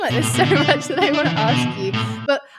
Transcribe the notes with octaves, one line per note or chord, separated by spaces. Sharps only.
B2
A2
B2
D3
D4
D4
D4
E3
D3
B2
A2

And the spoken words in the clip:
Like, there's so much that I want to ask you. But